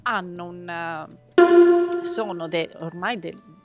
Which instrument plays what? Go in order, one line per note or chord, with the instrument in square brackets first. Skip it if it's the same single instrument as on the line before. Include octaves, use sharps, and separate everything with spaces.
[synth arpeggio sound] F4